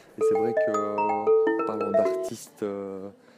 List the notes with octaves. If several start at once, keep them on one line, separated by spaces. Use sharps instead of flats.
A4
G5
D#5
D#6
A#5
G5
A4
E4
A#4
A#4
E5
F#4